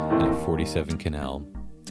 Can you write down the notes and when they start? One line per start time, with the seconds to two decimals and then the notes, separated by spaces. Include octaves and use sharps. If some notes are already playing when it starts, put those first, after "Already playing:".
Already playing: D#2 D#3
0.10 A2 E3 A3 C4 E4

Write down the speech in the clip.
and at 47 Canal.